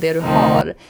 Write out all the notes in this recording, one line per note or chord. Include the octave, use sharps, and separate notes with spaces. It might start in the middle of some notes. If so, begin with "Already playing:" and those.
D2 C3 D#3 F3 C4 D#4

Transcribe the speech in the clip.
det du har